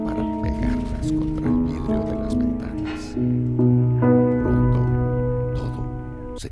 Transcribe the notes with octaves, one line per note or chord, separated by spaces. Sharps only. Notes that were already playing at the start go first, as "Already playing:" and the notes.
Already playing: A3 D#4
A3
E2
D#3
E2
A3
E2
D#4
B2
B2
B3
B2
B2